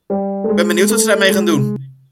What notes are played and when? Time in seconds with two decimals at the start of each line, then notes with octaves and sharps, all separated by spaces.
0.10 G3
0.44 A3
0.49 G#3
0.90 A3
1.29 G#3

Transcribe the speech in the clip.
ben benieuwd wat ze daarmee gaan doen.